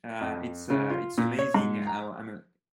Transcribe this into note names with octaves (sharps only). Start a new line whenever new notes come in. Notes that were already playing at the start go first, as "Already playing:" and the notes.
F2
C#3
F4
A#2
C#5
G#2
A#5